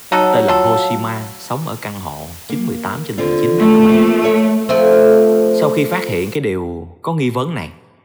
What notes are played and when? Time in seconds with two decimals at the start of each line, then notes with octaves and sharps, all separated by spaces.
0.12 F#3 D#4 F#4 A4
0.48 F4 A4
2.50 A#3
3.18 D3 C4 F4
3.59 A3
3.89 F3 A#3 C4
4.23 A4 C#5 E5
4.69 F3 A3 C4